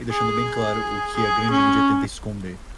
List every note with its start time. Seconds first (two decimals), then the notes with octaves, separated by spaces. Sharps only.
0.11 G#4
1.17 G#4
1.51 C#4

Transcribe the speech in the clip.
e deixando bem claro o que a grande mídia tenta esconder